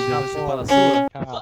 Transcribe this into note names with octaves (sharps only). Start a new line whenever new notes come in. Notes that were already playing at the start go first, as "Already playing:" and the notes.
Already playing: G4
C#4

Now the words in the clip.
Depois você fala a sua?